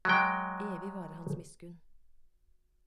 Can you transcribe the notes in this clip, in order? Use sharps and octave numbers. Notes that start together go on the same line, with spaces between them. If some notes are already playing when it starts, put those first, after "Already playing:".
F#3 G#3 G5